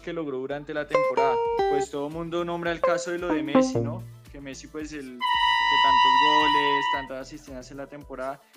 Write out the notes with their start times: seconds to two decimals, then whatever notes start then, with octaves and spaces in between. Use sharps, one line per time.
0.95 C5
1.17 A#4
1.59 G4
2.84 C5
3.30 D#4
3.55 C4
3.75 A#2
5.23 A#5 B5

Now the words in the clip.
que logró durante la temporada. Pues todo mundo nombra el caso de lo de Messi, ¿no? Que Messi pues el que tantos goles, tantas asistencias en la temporada